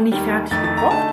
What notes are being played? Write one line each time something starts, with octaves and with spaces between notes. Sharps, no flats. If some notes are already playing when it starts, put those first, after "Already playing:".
D#2 D#3 G3
F2 D#3 A3 A6
A6
A#5
D3 A3 D#4 A5